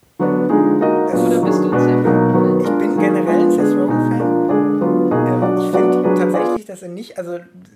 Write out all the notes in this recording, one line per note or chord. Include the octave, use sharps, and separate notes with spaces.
D3 F#3 B3 D4 F#4
D3 F3 G#3 D#4 G#4
A#3 D#4 F#4 A#4 D#5
A#2 F#3 B3 D4
D#3 F#3 D4 G#4
B2 G#3 D4 F#4 B4
B2 F#3 A#3 D#4 A#4
D#3 F#3 B3
G#3 D4 F4 A#4
D#3 F#3 A#3 D#4 G#4
F3 G#3 B3 D4
D3 G#3 B3 D4 G#4
B2 G#3 D#4
F3 A#3 D4
D3 G#3 D4 G#4 D5
D3 F#3 B3 F4
B2 A#3 D#4 G#4 D#5
F#3 D4 F#4 D5
F#3 B3 D4 F#4 D5
F#3 D4 G#4 B4
B3 F4 G#4 D5